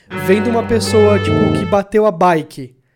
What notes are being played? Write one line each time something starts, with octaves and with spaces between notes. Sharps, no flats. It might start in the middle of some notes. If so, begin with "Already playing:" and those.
G2 F#3
A4
D#2 G#2 C3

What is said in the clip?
vendo uma pessoa, tipo, que bateu a bike,